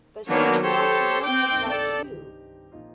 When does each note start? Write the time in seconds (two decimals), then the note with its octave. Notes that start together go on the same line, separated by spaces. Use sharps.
0.29 D#3 F#3 A#3 B3 D4 C#5
0.63 G4 A4 C5 C#5
1.23 C4 G5 D6
1.70 A4 D5